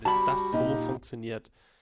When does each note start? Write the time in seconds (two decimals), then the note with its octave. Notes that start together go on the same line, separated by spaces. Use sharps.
0.05 G3 F#4 A5 B5
0.53 A#2 D#4 G4